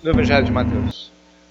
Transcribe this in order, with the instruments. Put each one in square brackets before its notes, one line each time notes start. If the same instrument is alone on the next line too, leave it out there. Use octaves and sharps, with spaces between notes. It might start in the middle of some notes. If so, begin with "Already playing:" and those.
[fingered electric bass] F1 D#2 G#2 B3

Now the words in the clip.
no Evangelho de Mateus.